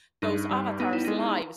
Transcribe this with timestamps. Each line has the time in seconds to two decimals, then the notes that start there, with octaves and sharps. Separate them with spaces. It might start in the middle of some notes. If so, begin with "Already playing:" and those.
0.22 G2 D#4
0.51 G3
0.80 B3 D#4
0.93 E4
1.05 G#3 D#4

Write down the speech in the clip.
those avatars live.